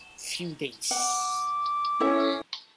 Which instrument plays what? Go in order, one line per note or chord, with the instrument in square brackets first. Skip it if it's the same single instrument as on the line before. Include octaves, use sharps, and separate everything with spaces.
[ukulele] F#5 [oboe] D6
[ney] C#4 [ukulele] E4 A4 E5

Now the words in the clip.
few days. Mm.